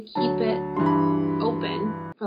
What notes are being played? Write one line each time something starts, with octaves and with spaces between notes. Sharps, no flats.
D2 D3 F#3 A5
G2 E3 C6
B5